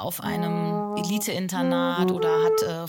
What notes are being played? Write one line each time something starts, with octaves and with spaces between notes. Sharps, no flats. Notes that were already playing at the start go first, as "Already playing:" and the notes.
G#3
C4
F#3
A4